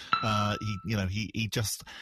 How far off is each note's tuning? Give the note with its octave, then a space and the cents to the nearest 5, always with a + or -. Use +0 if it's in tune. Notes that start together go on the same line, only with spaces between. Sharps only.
E6 +10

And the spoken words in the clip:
Uh, he, you know, he, he just